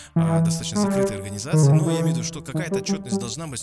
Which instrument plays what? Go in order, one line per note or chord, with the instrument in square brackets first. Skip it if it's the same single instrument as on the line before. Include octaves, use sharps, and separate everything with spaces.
[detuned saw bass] E3
G#3
G3
D#3
C#3
D#3
E3
D#3
G3
G3
G3